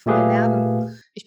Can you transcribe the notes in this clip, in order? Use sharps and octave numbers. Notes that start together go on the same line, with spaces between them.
A#2 A3 G4 G#4 B4 F5